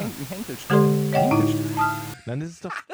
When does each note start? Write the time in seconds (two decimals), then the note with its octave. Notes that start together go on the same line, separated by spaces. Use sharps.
0.70 D3 G#3 G4 A4 D5 C6
1.13 C#5 D#5 F#5 G5
1.31 A2 D#4 E4
1.77 A5 D#6 F6